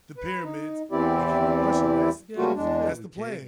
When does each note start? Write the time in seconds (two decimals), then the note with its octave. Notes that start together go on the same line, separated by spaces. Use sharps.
0.18 B4
0.44 D#4
0.92 E2 E3 C4 E4 G4 D5
2.37 C#3 G3 A3 A#3 F4 F#4
2.55 E2 G#3 D4